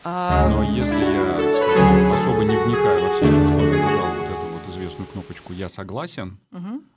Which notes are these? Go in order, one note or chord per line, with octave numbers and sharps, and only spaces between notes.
D2 C#3 G#3
D4
E4
F#4
A4
C#5
B4
A4
D2 C#3 F#3 G#4
A4
F#4
G#4
F#4
E2 D3 A3 D4
F#4
G#4
F#4